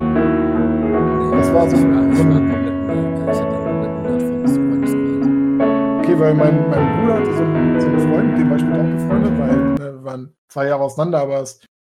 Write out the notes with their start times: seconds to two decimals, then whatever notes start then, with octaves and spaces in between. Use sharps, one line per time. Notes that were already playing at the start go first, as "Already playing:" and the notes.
Already playing: D#2 F#3 E4 F#4
0.15 D#3 E4
0.55 D#2
0.83 G#4
0.93 E3 F#4
1.13 F#4
1.32 F#2 C#5
1.52 B4
1.72 C#3
2.11 F#2
2.50 C#4
2.89 E3
3.27 A3 C#5
3.66 E3
4.05 B3
4.44 C#3
4.82 G#3
5.21 C#3
5.60 A3 C#5
5.99 D#4
6.38 E3 B4
6.76 G#2 A4
7.07 G#4
7.15 G#3 F#4
7.36 E4
7.55 E2 D#4
7.75 B4
7.94 D#3
8.32 E2
8.71 E3
9.10 D#2
9.48 C#3 C#5